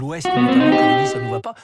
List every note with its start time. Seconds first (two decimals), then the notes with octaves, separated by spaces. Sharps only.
0.25 F#4
0.37 B3
0.48 C4
0.60 D#4
0.72 G4